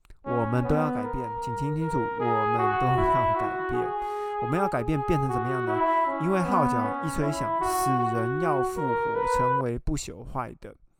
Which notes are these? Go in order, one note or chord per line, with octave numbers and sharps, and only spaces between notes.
C#4
B3
A#4
A#4
G#4
F#4
E4
F#4
G#4
G#4
F#4
E4
C#4
B3
C#4
E4
F#4
F#4
A#4
B4